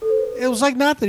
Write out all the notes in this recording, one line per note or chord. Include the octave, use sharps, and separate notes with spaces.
A4
C5
B4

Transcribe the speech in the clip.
it was like nothing.